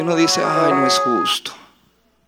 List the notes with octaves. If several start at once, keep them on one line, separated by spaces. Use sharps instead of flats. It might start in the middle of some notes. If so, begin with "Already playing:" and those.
Already playing: F#3
E4
F#4
F#3 G#4
E3
F#3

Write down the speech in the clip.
uno dice, ay, no es justo.